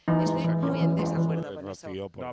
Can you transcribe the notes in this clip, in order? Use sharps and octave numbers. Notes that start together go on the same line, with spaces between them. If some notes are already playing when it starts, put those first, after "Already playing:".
E3 D#4
G#3
E3
C#4
E3
G#3
E3